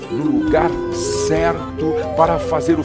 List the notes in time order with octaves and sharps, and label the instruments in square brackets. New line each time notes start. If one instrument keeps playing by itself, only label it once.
[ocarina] F4
D#4
D4
D#4
F4
G#4
G#4
A#4
D#5
D5
B4